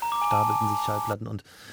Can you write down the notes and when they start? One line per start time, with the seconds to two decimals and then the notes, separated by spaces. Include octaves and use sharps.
0.02 A#5
0.12 D6
0.22 G#5
0.31 A5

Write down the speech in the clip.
stapelten sich Schallplatten und